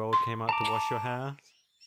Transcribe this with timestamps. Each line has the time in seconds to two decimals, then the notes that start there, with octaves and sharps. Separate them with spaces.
0.13 C6
0.49 A5 A#5 D6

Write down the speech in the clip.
old came out to wash your hair?